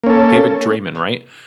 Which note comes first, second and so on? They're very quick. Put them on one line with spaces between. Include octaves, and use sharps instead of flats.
A#3 C#4 A4